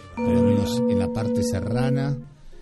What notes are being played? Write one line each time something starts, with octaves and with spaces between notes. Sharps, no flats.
A#3 B4